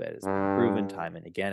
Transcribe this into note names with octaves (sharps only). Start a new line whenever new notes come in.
G2